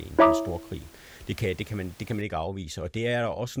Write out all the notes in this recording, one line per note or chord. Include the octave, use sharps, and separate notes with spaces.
E4 C#5 E5 A#5 D6 D#6